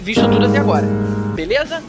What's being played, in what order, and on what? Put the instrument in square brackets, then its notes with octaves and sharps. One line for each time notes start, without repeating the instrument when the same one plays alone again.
[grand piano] G#2 G3 A#3 D#4